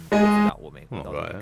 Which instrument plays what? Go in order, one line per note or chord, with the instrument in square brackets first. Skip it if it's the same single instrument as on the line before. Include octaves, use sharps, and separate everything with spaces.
[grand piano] G#3 D#5 G#5